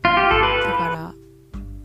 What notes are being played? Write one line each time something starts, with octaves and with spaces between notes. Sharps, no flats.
F4
G4
A4
B4